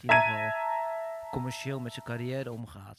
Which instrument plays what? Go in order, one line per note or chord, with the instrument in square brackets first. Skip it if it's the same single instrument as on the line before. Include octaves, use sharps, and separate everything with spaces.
[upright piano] E5 A5 A#5 G#6 D#7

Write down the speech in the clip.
hij nogal commercieel met zijn carrière omgaat